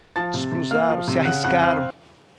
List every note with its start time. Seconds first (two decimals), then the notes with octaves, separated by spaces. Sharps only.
0.16 F3 A5 A6
0.34 C3
0.52 C3
0.71 A#3 F5 F6
0.89 F3
1.08 C3
1.25 C#3 F#5 F#6
1.44 F2 F#5 F#6
1.62 C4 F5 F6